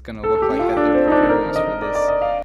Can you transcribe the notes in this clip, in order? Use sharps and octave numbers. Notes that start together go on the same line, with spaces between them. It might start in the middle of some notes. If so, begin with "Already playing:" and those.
A4
A4
G4
F4
D4
C4
D#4
D4
A#4
D#5
D5
D5
D#5
F5